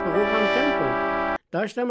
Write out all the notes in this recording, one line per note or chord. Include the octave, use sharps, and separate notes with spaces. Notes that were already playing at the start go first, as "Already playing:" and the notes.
Already playing: G3 C#4 E4 G4
D5